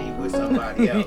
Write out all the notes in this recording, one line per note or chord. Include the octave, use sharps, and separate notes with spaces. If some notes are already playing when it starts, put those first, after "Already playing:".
Already playing: G#1 F#4 F#5
F#2
C#4 C#5
F#2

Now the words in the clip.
you with somebody else.